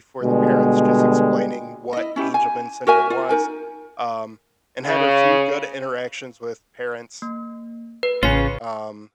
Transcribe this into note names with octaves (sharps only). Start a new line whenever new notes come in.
B2 D3 G3 G#3
E4 D#5
C#4 E4 G4
G#5
F#4 A#4 E5 G#5
F4
D#4 A#4 G#5
C#3
A#3
B4
A1 C#3 C#4 F4 C#5 C7